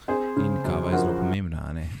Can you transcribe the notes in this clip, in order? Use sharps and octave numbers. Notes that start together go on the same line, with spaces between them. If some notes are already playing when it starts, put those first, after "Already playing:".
C4 G#4 C5
C#3
F#2
F3 F#4 A#4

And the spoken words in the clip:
In kava je zelo pomembna, ne?